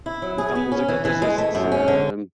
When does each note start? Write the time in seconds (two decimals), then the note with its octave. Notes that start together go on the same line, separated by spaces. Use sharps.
0.06 E4
0.22 F#3
0.38 G#4
0.55 B3
0.72 C#4
0.88 E3
1.05 E3
1.22 G#3
1.38 A3
1.55 F#2
1.72 C#4
1.88 D3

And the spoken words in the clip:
I tam muzyka też jest,